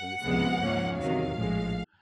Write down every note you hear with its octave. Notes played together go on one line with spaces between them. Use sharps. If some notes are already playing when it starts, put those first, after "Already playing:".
Already playing: F#5
C#2 C3 F3 G#3 B3
G#2 F3 A#3 C#4
E2 C3 D#3 F#3 F5
A#1 A2 F3 G#3